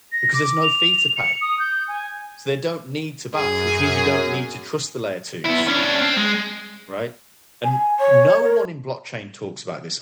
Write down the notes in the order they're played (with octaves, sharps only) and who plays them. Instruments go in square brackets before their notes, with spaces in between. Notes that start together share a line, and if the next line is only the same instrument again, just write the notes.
[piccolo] A#6
D6
F7
C#7
D#6
G6
G#5
[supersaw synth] F#2 [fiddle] G#4
[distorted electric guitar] B3 E4
C#4 D4
C4
G#3
[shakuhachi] G#5
C#5
A#4